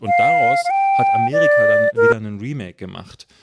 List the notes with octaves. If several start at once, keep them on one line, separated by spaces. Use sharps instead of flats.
F5
F5
G5
D5
A#4